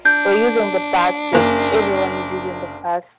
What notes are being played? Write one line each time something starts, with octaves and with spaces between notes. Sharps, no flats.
D4 G6
F#1 A#3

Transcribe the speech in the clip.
we're using the bus. Like everyone is using the bus.